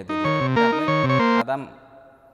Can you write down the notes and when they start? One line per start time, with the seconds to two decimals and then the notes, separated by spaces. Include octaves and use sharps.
0.09 D#4
0.24 D#3 C#5
0.41 C3
0.56 A#3 A#4
0.72 D#4
0.88 D#3 C#5
1.04 C3
1.09 C#5
1.19 A#3 C5